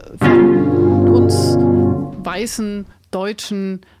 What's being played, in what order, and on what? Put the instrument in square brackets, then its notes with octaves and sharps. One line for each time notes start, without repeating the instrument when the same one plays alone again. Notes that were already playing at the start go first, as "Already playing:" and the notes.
[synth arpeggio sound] G2 B2 D3 C#4 F4